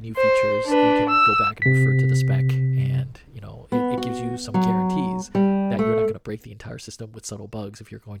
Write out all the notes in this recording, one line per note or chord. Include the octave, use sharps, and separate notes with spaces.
C5
D4 B4
E6
C3 B6
B3
F#4
F#3
G3
A3